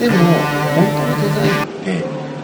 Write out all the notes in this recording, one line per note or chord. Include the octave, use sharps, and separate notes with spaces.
D3
D3